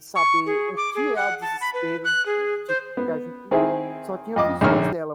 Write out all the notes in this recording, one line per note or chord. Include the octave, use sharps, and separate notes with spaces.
C#6
G#4
D6
G#4
F#5
A5
B5
B4
F#6
G#4
C5
B3
D#3 C4 E4 G#4
F2 D#5 D6
A#1 D3 D#3 C#5 F6